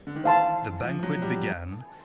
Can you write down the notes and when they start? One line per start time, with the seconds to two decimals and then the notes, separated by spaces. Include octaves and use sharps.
0.07 D3
0.16 D#3
0.24 E3 C5 F5 A5 C6
0.83 F3
1.03 F#3
1.22 G3